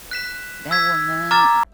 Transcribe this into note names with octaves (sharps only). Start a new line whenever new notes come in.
F#6 B6 E7
E6 G#6 B6
A#5 D6 F6 A6